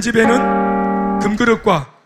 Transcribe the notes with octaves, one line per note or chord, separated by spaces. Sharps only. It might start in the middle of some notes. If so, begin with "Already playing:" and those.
G3 A#3 C#4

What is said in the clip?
집에는 금그릇과